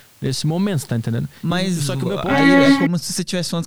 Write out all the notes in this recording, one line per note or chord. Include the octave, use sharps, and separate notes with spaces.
C#4